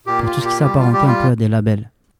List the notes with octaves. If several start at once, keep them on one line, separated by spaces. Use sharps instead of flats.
A#2 G4
F4
A#2
G4
G3 G4
F4
G3 G4
F4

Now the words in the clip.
pour tout ce qui s'apparentait un peu à des labels.